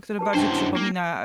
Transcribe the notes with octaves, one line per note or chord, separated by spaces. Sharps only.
G4 B4 A5
F#2 D4 D#4 C5 G5
E4
A#3